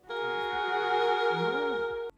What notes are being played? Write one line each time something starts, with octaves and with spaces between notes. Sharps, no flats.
F#4 G#4 A#4